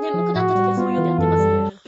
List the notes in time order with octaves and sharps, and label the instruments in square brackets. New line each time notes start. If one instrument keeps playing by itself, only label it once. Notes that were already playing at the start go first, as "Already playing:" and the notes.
Already playing: [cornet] G#4
[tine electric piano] F3
[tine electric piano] A2 [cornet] F#4
[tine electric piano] G3
[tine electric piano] B3 [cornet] F4
[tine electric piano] E3
[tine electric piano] F#2 [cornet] A4
[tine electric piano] G3